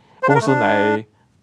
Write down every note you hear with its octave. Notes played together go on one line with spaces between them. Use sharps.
C5
D4
A#4
A3
D4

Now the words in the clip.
公司来